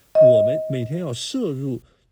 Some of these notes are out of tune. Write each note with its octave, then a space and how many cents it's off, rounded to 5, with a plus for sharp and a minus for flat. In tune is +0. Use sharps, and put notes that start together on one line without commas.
D#5 +20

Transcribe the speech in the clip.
我们每天要摄入，